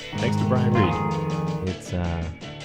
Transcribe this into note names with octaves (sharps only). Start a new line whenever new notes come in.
G#2 D#3
F4
F2 D#3 G#4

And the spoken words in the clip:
thanks to Brian Reed. It's, uh,